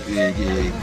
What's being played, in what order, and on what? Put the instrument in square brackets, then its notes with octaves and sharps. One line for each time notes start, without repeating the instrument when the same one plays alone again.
[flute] D#5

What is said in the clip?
et,